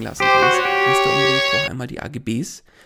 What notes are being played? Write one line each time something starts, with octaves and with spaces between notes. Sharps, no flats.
G4 C5
F#4
C#5
G4